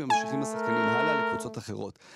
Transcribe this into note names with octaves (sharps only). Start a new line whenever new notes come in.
A3 G#5
A#4